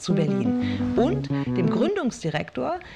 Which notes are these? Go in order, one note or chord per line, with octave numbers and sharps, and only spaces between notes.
G3
G3
B3
G2
B3
C#2
C#3
C#3
B2
A3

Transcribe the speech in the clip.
zu Berlin und dem Gründungsdirektor